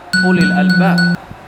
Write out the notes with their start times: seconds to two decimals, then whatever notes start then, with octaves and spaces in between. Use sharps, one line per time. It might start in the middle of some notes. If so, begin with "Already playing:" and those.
0.13 F#3 F#6
0.37 F3
0.41 F#3 F#6
0.70 F3 F#6
0.98 F#6